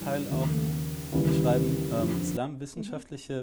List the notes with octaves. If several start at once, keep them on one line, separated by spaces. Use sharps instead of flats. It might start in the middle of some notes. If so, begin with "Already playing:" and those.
Already playing: G2 E3 G3
D#2 C#3 F3
D#2 C#3 E3 G3
F2 D3 F3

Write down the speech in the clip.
Teil auch mhm. beschreiben, ähm, islamwissenschaftliche